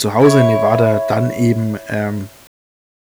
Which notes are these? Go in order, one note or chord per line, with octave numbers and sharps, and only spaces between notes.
E4 C#5